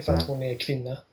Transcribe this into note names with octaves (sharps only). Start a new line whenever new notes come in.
E2